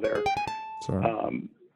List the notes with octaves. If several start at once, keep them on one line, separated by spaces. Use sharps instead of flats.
C#5
G#4
G5
G#5
A5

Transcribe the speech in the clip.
there. Sorry. Um,